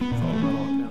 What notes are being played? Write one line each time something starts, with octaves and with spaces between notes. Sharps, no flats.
B3
A#2
E3
A3
C#4